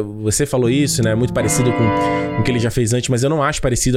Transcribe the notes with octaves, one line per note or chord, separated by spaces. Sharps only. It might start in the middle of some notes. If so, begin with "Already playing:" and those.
D1 E3
D#2 A2 F3
D3 D#3 C4 B4 F5
B1 F2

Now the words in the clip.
você falou isso, né? Muito parecido com, com o que ele já fez antes, mas eu não acho parecido.